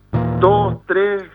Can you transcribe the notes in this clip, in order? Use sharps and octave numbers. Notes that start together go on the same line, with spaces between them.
D#2 A#2 E3 A#3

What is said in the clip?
dos, tres